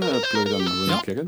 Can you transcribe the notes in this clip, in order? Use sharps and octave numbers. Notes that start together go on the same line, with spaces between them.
A#4
A#4
C5
A#4
A#4
A4
G4
A4
F4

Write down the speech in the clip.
zeggen, plug maar gewoon Ja. een keer in.